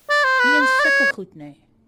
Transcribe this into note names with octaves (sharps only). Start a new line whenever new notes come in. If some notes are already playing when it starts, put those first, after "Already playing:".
D5
C5
B4
C5
D5
C#5